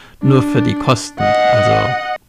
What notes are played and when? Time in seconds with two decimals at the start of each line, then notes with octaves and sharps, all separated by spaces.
0.23 D4
1.19 D#5 F#5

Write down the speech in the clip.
nur für die Kosten. Also